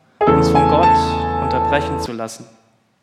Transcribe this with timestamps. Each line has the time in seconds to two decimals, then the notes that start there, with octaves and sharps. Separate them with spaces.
0.21 G#4
0.27 E2 C#3 E3 A3 A4
0.55 G#5
0.83 A5